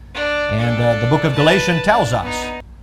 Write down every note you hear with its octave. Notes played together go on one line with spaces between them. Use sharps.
D4
D4 A4
B4 A5
D4 A5
B3 D#4